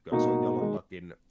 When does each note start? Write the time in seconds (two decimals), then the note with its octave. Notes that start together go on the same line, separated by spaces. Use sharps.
0.12 B2 A#3 D#4 F#4 A#4
0.61 D#3 G#3